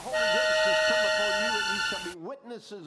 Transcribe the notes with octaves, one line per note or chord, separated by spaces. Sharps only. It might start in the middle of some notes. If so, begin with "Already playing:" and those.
D#5 A5 F6 F#6